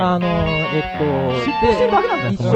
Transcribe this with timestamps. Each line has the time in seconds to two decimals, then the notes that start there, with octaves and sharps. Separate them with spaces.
0.22 G#3
0.47 C#5
0.64 F#3
0.94 F2
1.30 A#3
1.48 A5
1.71 G#3
1.90 F#4
2.08 C#5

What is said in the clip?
あの、えっと、嫉妬してるだけなんじゃないですか？